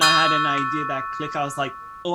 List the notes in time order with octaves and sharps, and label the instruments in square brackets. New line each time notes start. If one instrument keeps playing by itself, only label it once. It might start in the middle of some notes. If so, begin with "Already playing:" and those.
[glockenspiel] C#6 E6 F#6 A6 D#7